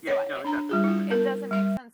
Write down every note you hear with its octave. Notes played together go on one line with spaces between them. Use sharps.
C#5
D4 A#5
G3 F4 G#4
E4 F4
B3 A#4
G3 E5